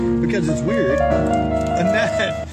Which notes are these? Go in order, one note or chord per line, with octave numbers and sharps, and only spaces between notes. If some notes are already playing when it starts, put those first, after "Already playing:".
Already playing: A#2 F3 A#3
D#5
C#5
D5
F5
G#2 D#3 F#3 A#3 E5
F5
E5
F5
E5
D#5
E5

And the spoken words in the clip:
because it's weird. Annette.